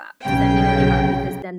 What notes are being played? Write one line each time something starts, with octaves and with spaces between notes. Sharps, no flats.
B1 C#3 G5